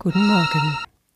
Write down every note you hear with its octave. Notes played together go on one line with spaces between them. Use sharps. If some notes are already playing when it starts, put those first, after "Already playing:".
A#5 E6 F6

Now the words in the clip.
Guten Morgen.